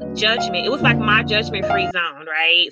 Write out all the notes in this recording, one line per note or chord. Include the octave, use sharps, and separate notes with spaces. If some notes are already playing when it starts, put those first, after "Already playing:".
Already playing: D2 F#3 B4 D#5
F5
F2 D3 F3 A#3
D#5
F5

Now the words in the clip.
mm-hmm. judgment. It was like my judgment free zone, right?